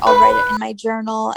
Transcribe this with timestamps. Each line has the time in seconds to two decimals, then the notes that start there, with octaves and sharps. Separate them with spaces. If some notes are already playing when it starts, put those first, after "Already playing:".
0.07 B4